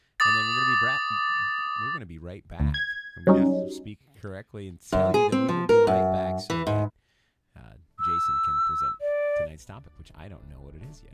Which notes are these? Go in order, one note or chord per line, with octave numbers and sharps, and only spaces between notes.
D6 D#6 A6
D2
G#6
F#3 G3 C#4 D#4
F#2
G#4
C4
F3
A#4
F#2
E3
G#2
E6
D5